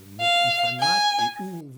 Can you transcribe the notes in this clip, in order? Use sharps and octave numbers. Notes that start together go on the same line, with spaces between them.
F5
G#5